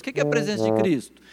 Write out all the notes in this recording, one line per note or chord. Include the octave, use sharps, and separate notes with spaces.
D3
A2